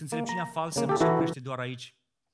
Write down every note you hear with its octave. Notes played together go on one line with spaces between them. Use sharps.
A#3
A#5
C#3 A#3
G4 A4
E3 E4 F#4 A4 A#5